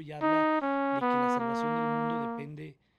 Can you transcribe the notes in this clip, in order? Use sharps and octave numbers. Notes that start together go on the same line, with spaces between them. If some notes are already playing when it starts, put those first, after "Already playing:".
D#4
C#4
B3
A#3